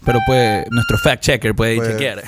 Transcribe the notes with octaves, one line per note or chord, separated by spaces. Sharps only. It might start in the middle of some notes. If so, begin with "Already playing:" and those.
G5
F6